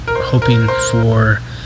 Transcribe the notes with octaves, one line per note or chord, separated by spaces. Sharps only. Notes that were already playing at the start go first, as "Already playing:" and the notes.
A#4
C5
A#4
C5